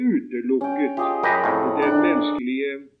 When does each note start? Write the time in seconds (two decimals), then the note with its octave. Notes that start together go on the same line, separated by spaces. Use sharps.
0.61 C#4 G5
0.97 F4 G4 G#4 D#5
1.23 F#2 G4 D#5 F#5 A#5 B5
1.44 F2 A2
1.82 D4 A#4